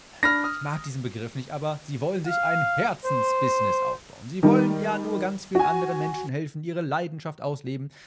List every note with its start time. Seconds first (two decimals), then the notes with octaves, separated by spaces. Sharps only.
0.23 D4 B5 F6 A#6
0.44 D#6 F6
2.26 F5
3.05 C5
4.43 D#3 G3
5.55 F#4 G#5